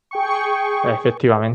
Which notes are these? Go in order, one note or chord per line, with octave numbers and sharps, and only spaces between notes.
G#4 G5 C#6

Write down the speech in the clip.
Efectivamente.